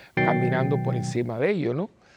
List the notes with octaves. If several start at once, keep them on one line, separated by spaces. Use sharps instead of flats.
B2 D#3 F#3 G5 A6 C7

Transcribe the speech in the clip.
caminando por encima de ellos, ¿no?